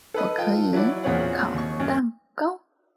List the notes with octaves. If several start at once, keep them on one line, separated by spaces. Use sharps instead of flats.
A4 B4 D#5
F4 G5 A5
F#3 E4 F#4 D5
E2 A#2 C4 C#4 C#5 F#5
D#2 C#6
F#2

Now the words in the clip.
我可以烤蛋糕